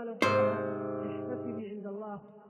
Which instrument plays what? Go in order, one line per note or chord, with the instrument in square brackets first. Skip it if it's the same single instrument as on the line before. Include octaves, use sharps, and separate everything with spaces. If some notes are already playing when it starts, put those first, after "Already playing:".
[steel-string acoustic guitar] G#2 C3 [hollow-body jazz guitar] C5